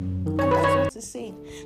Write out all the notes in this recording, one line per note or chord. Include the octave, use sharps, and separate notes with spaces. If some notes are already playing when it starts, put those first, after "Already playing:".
Already playing: G#1 F#2
D#3
C#5
B4
C#5